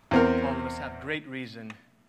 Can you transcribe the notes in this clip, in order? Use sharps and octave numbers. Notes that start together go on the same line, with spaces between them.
E2 C4 A#4